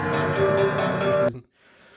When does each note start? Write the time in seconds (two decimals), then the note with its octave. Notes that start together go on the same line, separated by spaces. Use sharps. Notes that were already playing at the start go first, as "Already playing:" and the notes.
Already playing: G1 F#2 D#3
0.13 F#3 A3
0.36 G3
0.57 G3
0.78 F#3 A3
1.01 G3